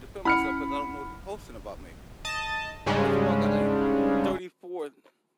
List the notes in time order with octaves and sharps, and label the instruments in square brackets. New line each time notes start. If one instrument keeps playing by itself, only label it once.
[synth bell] C#4 E4 F#5 [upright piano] B5 F6 C#7
[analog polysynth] D#5 A5 D#6
G#2 C#3 G3 G#3 C#4 D4